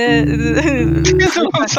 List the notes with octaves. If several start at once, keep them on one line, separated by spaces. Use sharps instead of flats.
D2 C3 D#3 D4
D#4
D2 C3 D#3 E4
F#4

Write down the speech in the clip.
De...